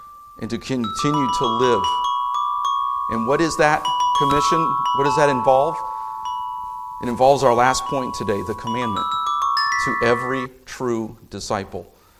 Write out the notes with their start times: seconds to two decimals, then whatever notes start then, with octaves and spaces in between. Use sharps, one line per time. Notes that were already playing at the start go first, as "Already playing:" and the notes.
Already playing: D6
0.84 E6
0.99 D6
1.14 B5
1.29 B5
1.44 C#6
1.64 B5
1.84 B5
2.04 C#6
2.34 D6
2.65 C#6
3.85 B5
4.00 B5
4.15 C#6
4.30 E6
4.45 C#6
4.86 B5
5.06 A5
6.25 B5
7.46 C#6
7.66 C#6
7.86 B5
8.67 B5
8.82 D6
8.97 E6
9.12 E6
9.27 D6
9.42 C#6
9.57 A6
9.72 B6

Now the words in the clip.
and to continue to live. And what is that commission? What does that involve? It involves our last point today the commandment to every true disciple.